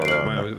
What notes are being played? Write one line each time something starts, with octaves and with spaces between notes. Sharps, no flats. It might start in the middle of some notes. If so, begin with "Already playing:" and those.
F6 C7 D7 F#7